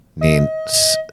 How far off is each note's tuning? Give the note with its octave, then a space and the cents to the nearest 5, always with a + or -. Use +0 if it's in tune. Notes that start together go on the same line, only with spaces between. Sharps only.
D#5 +30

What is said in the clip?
niin